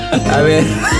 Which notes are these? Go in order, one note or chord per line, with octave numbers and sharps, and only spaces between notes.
G#2 C3 G#3 D#5 C6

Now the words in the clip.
A ver,